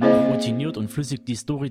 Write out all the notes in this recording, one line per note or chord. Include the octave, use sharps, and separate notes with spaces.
A#3 C4 E4 G#4 C5 D#5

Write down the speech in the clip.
noch routiniert und flüssig die Story